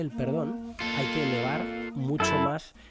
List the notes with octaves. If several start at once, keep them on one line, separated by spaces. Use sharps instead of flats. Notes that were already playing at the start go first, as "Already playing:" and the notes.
A#3
A#3 F4 A4
F#2 E4 A4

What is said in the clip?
el perdón, hay que elevar mucho más